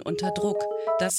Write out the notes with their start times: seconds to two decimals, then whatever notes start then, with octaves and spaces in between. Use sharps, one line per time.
0.07 G#4
0.23 D#5 G#5
0.39 G#4
0.55 D#5 G#5
0.71 A4
0.87 E5 B5 E6